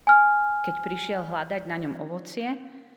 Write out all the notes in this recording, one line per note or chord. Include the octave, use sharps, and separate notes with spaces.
G#5 F6